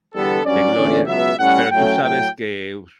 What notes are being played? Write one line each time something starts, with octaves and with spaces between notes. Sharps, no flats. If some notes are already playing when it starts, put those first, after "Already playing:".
E2 D3 G3 B3 A4
G2 F#3 C#4 D5
E2 D3 A3 C#4
C#2 B2 F#3 B3 E5
A2 G3 C#4 F#5
A2 F#3 A3 C#4 G5
A2 F#3 A3 G5